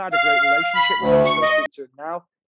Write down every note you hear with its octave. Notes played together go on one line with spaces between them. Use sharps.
F5
B5
D2
C#6
D#5